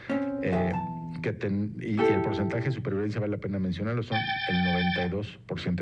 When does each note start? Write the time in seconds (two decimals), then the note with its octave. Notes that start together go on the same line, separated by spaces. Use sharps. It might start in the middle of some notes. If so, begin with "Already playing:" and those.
0.10 C4 C#4
0.52 B1 D#3 G4 G#4 E5
0.70 E2 A5
1.97 E4 G4 A4
4.12 G5 A6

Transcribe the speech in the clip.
Eh, que y, el porcentaje de supervivencia, vale la pena mencionarlo, son el 92%.